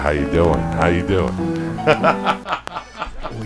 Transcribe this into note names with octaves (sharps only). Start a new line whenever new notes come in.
D3 A3 C#4
E2 G5
D3 A3 C#4
F#2
E3 B3
A2
F#5
G5
G3 B3
A5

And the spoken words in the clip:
how you doing? How you doing? Oi.